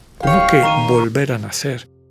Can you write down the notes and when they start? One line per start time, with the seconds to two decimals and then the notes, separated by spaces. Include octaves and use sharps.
0.23 D1 G4 C#5 F5
0.63 D#3 A#5 C#6 D#7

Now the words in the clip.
¿Cómo que volver a nacer?